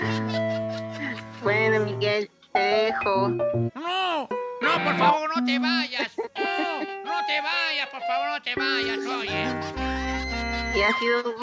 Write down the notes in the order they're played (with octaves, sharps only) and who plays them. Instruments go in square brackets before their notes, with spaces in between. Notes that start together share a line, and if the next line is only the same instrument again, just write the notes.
[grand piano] A2
[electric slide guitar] E5
A#2 G4
[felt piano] F#5
E5
G5
D#7
B2
F4
D5
A#2
[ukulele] B4
[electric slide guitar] A#4 C5
G2 F3 G5
[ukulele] E4 C5 A5
[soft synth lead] B3
[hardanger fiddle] G4
G#5
C#5
F5
[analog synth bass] C#4 [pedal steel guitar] G4 F#6
[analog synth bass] F#2 [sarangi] D#3
[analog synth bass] C2 [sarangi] C4
[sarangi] A#3
C6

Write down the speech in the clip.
Bueno, Miguel, te dejo. No, no, por favor, no te vayas. No, no te vayas, por favor, no te vayas, oye. Y ha sido un